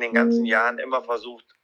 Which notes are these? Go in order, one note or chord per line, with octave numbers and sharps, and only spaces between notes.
A#3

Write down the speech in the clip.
den ganzen Jahren immer versucht,